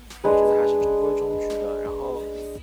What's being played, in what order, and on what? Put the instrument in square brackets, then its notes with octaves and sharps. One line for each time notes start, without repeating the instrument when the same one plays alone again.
[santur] G#3 D4 G#4 B4